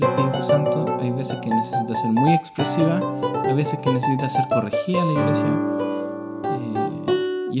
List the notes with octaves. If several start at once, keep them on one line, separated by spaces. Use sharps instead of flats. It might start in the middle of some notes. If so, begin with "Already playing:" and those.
B2 F#3 C4 C5
C5
F#5
D5
D5
A4
F#5
A5
G5
A5
A5
G5
C3 G3 D4 F#5
D5
C5
B4
A4
G4
A4
B4
A5
A5
G5
E5
D5
C5
A2 G3 D4
B4
G4
G4
F#4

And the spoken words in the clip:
el Espíritu Santo. Hay veces que necesita ser muy expresiva, hay veces que necesita ser corregida la iglesia. Eh, y